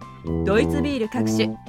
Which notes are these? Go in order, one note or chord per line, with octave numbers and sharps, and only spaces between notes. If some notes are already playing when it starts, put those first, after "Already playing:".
E2
E2
A2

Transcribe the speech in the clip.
ドイツビール各種